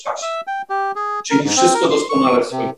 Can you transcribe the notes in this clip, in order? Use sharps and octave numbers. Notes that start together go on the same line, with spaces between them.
E5
G5
G4
G#4
A#4
G#2
C4
A#4
C6
C#6
C3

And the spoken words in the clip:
czasie. Czyni wszystko doskonale w swoim